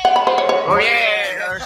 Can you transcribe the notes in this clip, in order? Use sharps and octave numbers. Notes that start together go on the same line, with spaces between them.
F#5
B5
C5
C#5
C#5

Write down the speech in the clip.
Muy bien.